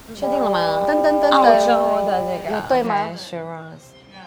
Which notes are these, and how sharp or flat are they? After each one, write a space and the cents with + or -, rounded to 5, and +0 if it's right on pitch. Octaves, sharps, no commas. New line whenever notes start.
G3 +30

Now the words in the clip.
嗯确定了吗？噔噔噔澳噔，洲的这个有对吗 Shiraz。